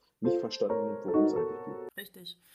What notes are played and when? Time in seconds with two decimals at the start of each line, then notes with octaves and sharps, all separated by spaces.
0.24 F4 A4 C5
0.69 A#4 C#5
1.08 A4
1.14 D#4 F#4
1.36 A4